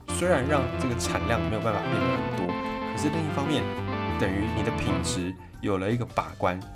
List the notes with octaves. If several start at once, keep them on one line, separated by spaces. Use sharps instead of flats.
F2 D4
F2
D4
F2
E4
E3 D4
F2
C4 E4
F2
E2 D4
E2
E3
E3
E3 A4
C3 G4
F4
B2 C4 E4
A3
A3
A3 C4
A3
A3
G2
G2
F3
B3
G2
G2
C4
A3 D4
E2
E2
A3
D3
E2
B2 C4 E4
B2